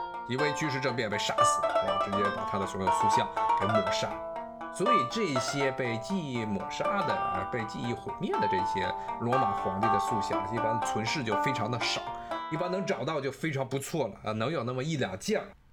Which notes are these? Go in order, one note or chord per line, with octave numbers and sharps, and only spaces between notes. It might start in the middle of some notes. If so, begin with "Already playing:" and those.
Already playing: F3 A#4
A#3
D3 C5
D3
F3
A3
D3 D5
D3 E5
F5
E5
G3 D5
E5
A#3 D5
C5
A3
E3
A3 A#4
A4
E3 A#4
A3 A4
A#4
E3 D5
F5
E5
A3 E5
E3
A#3
E3
A#3 D5
E3
C3 E5
F5
C3 E5
G3
A#3
D3
D3
F3 D5
A4
A#3 G4
E3
E3
G3
A#3
E3 A4
E3
G3
A#3
A3 G4
D3
A3 G4
D3
D3 E4
D3 D4
G3 C4
A#3
D3 D4
D3
G3 F4
A#3
E3 E4
E3